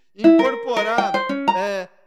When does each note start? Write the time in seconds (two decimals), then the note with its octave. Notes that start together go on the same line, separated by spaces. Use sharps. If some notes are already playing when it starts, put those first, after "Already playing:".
0.24 E4
0.39 A#4
0.77 A#4
0.98 G5
1.14 C5
1.29 C#4
1.48 A#5